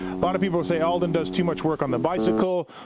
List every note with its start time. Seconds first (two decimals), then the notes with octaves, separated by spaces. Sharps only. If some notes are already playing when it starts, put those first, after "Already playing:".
Already playing: F#2
0.60 F#2
1.88 E2
2.17 A2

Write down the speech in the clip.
A lot of people say Aldon does too much work on the bicycle.